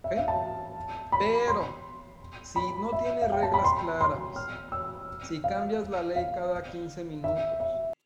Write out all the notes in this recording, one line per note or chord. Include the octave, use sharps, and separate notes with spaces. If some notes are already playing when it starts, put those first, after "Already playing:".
E5
F5
A5
B5
C6
B5
E5
F5
G5
A5
B5
C6
C6
F6
E6
F5
F5
E5
E5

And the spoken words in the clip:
¿Ok? Pero si no tienes reglas claras, si cambias la ley cada 15 minutos,